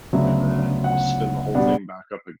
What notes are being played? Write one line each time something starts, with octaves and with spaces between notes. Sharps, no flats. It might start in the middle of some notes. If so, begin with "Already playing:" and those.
D2 C#3 F#3 B3 D4 E5
F#5
B2 G3 B3 D4 F#5